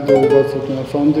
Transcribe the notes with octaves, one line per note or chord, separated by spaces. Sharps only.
C5
F#5
A4
G#4